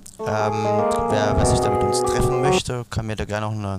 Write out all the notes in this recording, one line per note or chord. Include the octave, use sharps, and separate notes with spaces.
A3
G#4
G#3
A#3
C3
B2
G#4
G4
C5
F#3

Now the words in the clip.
Ähm, wer, wer, sich da mit uns treffen möchte, kann mir da gerne auch eine